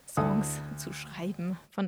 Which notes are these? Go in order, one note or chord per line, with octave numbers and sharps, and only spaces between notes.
D2 E4 A4 D#6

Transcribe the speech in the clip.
Songs zu schreiben. Von